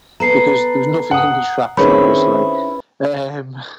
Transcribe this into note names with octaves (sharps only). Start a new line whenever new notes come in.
B3 A4 B4 A#5 C7
F#5 D#6
D#3 C4 C#4 E4 G#4 B4 C#5 B5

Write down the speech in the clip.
because there's nothing in the distraction, obviously. Um,